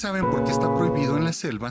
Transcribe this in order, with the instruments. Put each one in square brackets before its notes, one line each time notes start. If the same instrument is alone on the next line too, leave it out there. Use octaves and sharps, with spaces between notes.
[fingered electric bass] A#2 [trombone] C#3 [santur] B4